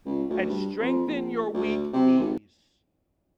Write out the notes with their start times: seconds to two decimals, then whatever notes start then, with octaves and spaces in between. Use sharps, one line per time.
0.05 C#2
0.29 D2
0.49 G2
0.80 F2
1.07 A#1
1.54 D2
1.93 C3
2.19 G#1